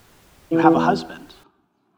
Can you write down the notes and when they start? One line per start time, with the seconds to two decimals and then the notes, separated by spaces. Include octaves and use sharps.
0.52 E3
0.63 E3
0.75 E2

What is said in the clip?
You have a husband,